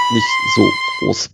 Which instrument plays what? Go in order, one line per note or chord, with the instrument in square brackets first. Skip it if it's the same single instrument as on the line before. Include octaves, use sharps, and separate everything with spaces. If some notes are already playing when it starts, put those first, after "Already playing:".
Already playing: [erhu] B5
C6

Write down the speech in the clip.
nicht so groß